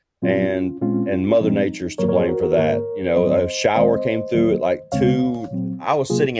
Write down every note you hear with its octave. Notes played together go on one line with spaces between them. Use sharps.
A#2 F#3 C4 C#4 F4
A#2 G#3 C4 C#4 F4
A#2 F3 G#3 C4 D#4
G#2 F#3 A#3 A#4 C#5
A#4 C#5
G#4 C5
F#4 A#4
F#4 A#4
G#2 D#3 A#3 A#4 C#5
G#2 F#3 C4 C5 D#5
D#2 D#3 G#3 C4 C5 D#5
D#2 D#3 F#3 A#3
D#2 C#3 G#3 C4 C#5 F5
A#2 F#3 C4
C3 F#3 A#3 F4 G#4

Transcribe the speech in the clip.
and and Mother Nature's to blame for that. You know, a shower came through at like two. I was sitting